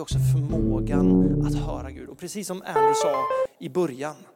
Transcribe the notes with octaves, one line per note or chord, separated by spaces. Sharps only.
C3
D#1 A2 A#3
F#2
D3
A4
D5
C6
C5